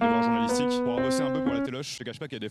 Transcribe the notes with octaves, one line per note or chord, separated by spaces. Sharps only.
A#3
B3
C4
C#4